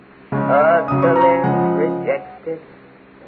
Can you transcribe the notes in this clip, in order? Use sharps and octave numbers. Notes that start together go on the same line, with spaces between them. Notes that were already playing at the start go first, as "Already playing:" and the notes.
C#3 G#3 C#4
C#3 F#3 C#4 D#6
C#6
A#5
G#5
C#3 F3 G#3 F#5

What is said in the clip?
utterly rejected,